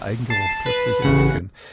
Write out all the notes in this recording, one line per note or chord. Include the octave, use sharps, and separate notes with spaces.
A5 C7
B4
A1 C#3 F#5